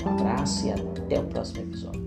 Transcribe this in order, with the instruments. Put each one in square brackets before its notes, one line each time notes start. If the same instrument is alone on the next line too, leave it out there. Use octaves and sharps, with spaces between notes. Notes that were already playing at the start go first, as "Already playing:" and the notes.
[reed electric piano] G3 A5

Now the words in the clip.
Um abraço e até o próximo episódio.